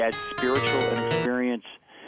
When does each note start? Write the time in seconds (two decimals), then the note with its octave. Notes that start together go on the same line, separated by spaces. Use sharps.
0.12 G#4
0.38 F4
0.55 A#2
0.67 F#5
0.81 F#5
0.96 A#4
1.11 E3